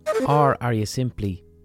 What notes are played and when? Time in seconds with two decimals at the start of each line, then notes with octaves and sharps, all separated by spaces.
0.06 D#5
0.14 A4
0.21 C4
0.28 A#4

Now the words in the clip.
Or are you simply